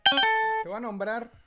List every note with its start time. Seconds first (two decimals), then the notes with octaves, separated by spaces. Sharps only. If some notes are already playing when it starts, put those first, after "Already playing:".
0.06 G5
0.12 C#4
0.17 G5
0.23 A4